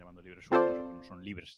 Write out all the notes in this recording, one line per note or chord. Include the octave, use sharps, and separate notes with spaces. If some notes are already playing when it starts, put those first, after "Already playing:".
C4 F4 A4 C5 D5